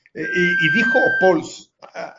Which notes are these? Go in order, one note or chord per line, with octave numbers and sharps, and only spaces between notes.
G6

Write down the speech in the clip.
y, y dijo Pauls,